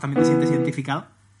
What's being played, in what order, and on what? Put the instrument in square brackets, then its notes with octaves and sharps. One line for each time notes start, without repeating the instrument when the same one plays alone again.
[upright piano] E3 B3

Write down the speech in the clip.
también te sientes identificado,